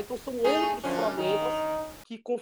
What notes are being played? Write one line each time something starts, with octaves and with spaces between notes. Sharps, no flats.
A3 D#4 G#4
F#2 D3 F3 C#4
D#3 D#4